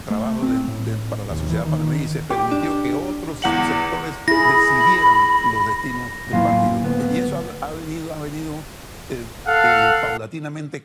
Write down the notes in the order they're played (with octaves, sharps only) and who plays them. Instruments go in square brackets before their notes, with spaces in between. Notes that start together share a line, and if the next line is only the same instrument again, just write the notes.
[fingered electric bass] A3
C4
A2
D#2
E3
D#3
[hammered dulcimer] G4
[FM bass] D4
[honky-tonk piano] E2 F#5 F#7
[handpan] E4 G#4 [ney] B5 [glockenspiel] A#6
[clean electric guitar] E2 E3 F4 [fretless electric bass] A2 F#3 A#3
[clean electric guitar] D2 B3
[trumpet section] A4 F5 F#5